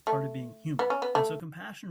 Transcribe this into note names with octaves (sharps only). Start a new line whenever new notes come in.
A3
B3
C#4
B3
A3